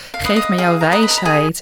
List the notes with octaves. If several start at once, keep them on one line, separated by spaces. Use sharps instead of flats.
F5
B4 D#5
D#5
G#4 F5
A#5
B4 D#5
B5
A#5
B5
G#4 G#5